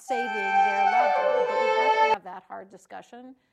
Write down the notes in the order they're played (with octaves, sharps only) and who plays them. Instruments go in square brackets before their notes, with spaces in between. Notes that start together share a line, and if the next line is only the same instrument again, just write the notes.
[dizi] G5
[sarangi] A4
[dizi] F#5
D5
C5
B4
[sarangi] A4 [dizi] C5
[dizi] E5
D5